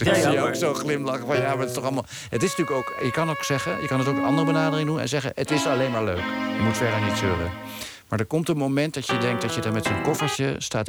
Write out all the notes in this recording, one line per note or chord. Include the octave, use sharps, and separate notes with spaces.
A2 C3 F3 F#5
B2 D#5 G5
C#5
C#4
C#4 E4 F4
A2 C4 D#4
F#3 B3 G4
E3
B2 E3 G3 C4 E4 C5
G4 G#4